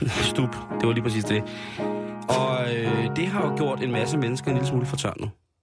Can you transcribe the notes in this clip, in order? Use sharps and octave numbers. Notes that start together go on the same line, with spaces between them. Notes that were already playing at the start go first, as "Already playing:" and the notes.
A#2 G#3 D#4 G#4
A#2 G#3 D#4 G#4
A#2 G#3 D#4 G#4
A#2 G#3 D#4 G#4
C#3 G#3 F#4 A#4
C#3 G#3 F#4 A#4
C#3 G#3 F#4 A#4
C#3 G#3 F#4 A#4
C#2 C#3 F#3 C#4 F#4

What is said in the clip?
Stup. Det var lige præcis det. Og øh, det har jo gjort en masse mennesker en lille smule fortørnet.